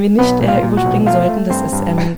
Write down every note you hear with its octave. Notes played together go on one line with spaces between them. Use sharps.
B1 B3 B4
A#2
F4 F5
A#2
F#4 F#5
B1
A3 F4 F5
A3
G2 C4 C5
G2